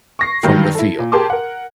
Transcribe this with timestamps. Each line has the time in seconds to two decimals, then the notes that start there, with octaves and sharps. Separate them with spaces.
0.19 C#6 A#6 C7
0.43 G2 D3 D#3 F#3
0.75 E4 A4
0.99 A#2
1.12 G4 G#4 A#4 A5 C6 D6
1.30 A#4 F#5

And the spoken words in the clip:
from the field.